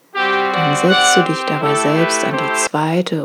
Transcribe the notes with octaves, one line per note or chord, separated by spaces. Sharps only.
G3 C4 F#4 G4
D5 F#5
C4 G4 D5 F#5
A3 E4 G4 A4
G4 B4
A3 E4 G4 A4 C5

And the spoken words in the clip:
dann setzt du dich dabei selbst an die zweite